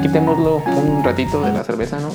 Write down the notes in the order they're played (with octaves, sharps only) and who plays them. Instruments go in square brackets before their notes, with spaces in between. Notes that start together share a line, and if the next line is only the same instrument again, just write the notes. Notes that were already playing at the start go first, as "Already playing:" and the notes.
Already playing: [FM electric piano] F2 D#3 F#3 C#4 F#5 G#5
C3 A#5
F#3 C#4 F4 G#5
F#2 A#5
G#3 F#5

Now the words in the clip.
Quitémoslo un ratito de la cerveza, ¿no?